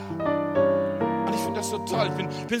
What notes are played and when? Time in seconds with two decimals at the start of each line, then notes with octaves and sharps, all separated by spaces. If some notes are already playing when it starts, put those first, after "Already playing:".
Already playing: G2
0.10 E3
0.20 D#5
0.25 D4 D5
0.55 G2 C#4 C#5
1.00 E3 A#3 A#4
1.45 G2
1.90 D3 F#3